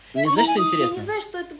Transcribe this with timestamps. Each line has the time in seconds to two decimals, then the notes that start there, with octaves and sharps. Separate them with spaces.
0.16 E5
0.26 C#6
0.37 A#5
0.47 G#5
0.58 D#6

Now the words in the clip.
Мне знаешь, и, что интересно? Я не знаю, что это.